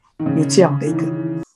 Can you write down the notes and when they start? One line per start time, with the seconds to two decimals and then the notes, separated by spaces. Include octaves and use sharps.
0.19 D#3
0.26 C#3
0.86 E3
0.91 D#3
1.12 E3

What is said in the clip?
有这样的一个